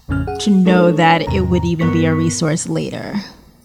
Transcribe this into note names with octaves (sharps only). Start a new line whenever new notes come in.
A1 F2 A2 C#3 C#4 F6
G#4 F#5
G#3 D4 D#4 A4 A#4 C#5
E2 G#2 C3 A#5
G2 B3 A#4 C#6 B6 C#7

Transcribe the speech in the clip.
to know that it would even be a resource later?